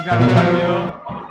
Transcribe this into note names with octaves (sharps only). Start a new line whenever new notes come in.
A#2
B2
F#3
F3